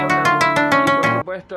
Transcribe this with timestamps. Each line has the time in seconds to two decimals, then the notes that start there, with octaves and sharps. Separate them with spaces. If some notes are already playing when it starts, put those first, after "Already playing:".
Already playing: D3 F#3 A3 E4
0.10 F#4
0.25 F4
0.41 E4
0.56 D4
0.72 C#4
0.87 C#4
1.03 A#2 G3 C#4